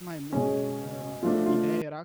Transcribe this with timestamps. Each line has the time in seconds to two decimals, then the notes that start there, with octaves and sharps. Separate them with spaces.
0.33 B2 G#3 C#4
1.23 F3 A3 D4 F4
1.46 F4